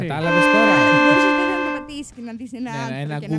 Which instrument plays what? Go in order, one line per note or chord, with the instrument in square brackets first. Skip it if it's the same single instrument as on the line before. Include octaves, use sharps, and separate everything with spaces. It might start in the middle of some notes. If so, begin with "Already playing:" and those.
[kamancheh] D4 C5